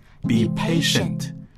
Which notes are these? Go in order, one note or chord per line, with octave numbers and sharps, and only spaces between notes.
C3 E3 G#3 C4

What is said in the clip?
Be patient,